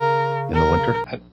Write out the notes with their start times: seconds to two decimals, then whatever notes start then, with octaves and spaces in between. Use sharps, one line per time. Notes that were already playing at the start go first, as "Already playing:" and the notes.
Already playing: C#3 A#4
0.53 D#3 A#4
0.66 D3
0.78 C#3